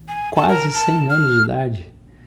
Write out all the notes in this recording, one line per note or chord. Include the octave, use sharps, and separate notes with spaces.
G#5
A5
A#4
A5
F6